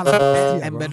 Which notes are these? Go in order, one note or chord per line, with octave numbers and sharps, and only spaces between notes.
C#3
G#3
C#3